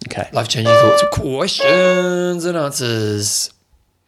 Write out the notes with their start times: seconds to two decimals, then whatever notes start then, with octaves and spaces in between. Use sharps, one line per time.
0.66 D5
1.61 C#5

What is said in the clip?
Okay. life changing thoughts, questions and answers.